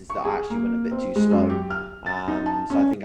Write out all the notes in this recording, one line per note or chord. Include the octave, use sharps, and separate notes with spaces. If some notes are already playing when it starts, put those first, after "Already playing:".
C#6
G#4
A#3
C4
G#3
F#2
G4
F6
A6
D#4
A5
C#4